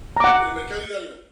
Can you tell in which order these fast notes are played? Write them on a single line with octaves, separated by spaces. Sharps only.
A#5 D6 F#5